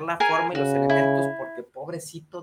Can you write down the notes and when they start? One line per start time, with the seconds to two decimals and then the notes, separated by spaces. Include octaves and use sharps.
0.20 G#4 A#4 G#5
0.55 C#3 F#4
0.90 E4